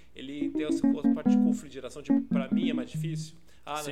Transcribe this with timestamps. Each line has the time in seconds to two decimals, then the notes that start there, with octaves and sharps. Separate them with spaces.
0.41 C#4 E4
0.55 D#4 F#4
0.69 C#4 E4
0.84 A#3 C#4
1.04 A#3 C#4
1.26 G#3 B3
2.10 A#3 C#4
2.31 F#3 A#3
2.52 G#3 B3
2.63 A#3 C#4
2.73 B3 D#4
2.94 D#3